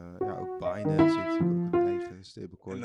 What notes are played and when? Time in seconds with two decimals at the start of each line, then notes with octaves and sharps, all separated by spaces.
0.21 F#4
0.65 D#5
0.85 D#3
0.99 E4
1.40 F3
1.73 F4